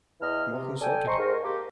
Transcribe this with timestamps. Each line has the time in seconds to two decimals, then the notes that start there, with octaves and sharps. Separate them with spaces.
0.21 E2 E3 D#5 F6
0.53 C3
0.82 A4 D5 G5 G#5
1.07 C5 D#5 A#5 C6 C#6
1.18 G#2 A#4
1.43 A#3 G4